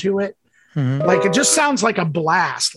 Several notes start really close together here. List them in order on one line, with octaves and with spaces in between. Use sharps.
D#5 C#5 B4 G4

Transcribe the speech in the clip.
to it. Mhm. Like it just sounds like a blast.